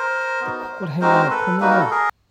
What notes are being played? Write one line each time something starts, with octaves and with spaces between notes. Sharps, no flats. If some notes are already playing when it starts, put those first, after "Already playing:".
Already playing: A#4 C5
B3 D#4 F#4
G#3 C4 D#4 F#4 A#4 C5
A4 B4
G3 A#3 D#4 F#4 B4
A#4
A4
G#4 A#4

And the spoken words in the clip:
でここら辺がねこのね